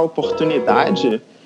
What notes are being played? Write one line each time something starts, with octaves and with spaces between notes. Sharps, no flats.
A#4
E4 B4
F#3
B2 A#4
C#4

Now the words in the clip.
oportunidade